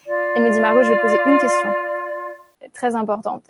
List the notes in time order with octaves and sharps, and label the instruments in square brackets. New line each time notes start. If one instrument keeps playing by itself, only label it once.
[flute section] F4 D5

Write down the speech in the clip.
Elle me dit Margot je vais te poser une question très importante.